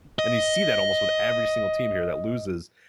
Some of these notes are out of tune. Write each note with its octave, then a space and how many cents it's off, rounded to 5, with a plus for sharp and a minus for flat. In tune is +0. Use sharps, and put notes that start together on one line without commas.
D#5 +10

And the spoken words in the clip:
And you see that almost with every single team here that loses,